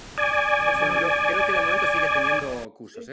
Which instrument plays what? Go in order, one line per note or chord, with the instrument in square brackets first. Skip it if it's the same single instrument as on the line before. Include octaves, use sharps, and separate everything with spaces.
[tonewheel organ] D5 G#5